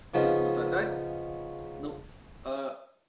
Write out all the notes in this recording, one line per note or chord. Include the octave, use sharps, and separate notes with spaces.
C#3 F3 B3 D#4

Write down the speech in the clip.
нужно задать. Ну, э,